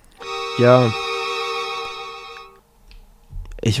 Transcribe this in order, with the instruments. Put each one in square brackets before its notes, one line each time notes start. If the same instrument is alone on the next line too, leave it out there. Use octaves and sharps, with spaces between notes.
[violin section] G4 A#4 C#6 D#6 E6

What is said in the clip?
ja. Ich